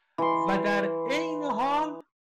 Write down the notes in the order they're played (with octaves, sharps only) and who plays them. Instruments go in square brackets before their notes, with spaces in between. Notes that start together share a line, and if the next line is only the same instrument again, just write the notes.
[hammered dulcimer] E3 C6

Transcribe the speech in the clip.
و در عین حال